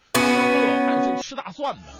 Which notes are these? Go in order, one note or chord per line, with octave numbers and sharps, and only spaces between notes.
B3 C#4 F#4